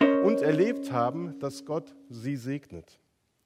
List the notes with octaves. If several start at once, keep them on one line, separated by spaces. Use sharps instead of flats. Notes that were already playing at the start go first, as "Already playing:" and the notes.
C#4 A#4 C5 C#5 D#5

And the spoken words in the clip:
und erlebt haben, dass Gott sie segnet.